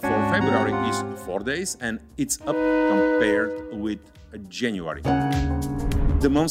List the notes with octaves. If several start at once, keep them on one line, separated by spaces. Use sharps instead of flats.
G#2 C#4 D4 F#4
C4 G4 F#5 A#5
F4 F#5
D#4 B4
C#3 C#5 F#5